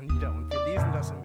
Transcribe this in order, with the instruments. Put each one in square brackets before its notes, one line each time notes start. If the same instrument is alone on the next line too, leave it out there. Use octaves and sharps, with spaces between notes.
[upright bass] D#2 [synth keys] D#6
[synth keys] D5 D6
F#2 B2 D3